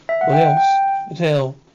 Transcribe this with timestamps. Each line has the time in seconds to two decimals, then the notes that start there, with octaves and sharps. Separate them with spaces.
0.09 E5
0.21 F#5
0.33 G5
0.57 G5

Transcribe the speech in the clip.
What else? Patel,